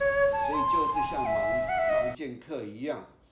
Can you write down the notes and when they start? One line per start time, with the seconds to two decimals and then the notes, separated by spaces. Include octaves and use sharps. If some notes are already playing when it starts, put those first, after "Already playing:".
Already playing: C#5
0.32 A5
0.43 G#5
0.53 C6
0.95 G#5
1.16 G#5
1.27 E5
1.69 F#5
1.78 E5
1.89 D#5